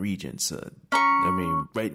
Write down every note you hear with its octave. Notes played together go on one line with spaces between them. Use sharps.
C#4 A#5 C#6